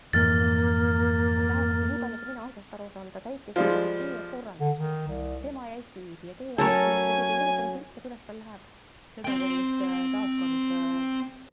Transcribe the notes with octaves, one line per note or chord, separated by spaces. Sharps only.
F2 G#2 E3 A#3 F6 A6
F3 G3 G#3
D3
D#3
C2
F#3 A3 C#4 A4 A#4 C#5 G#5
C4 G5